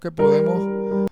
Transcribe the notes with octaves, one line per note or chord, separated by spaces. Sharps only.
G3 A#4
G3
G3